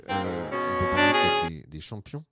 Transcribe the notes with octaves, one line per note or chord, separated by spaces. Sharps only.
G#2 A#3 C4
G#2
B2 C#4
D4
G#4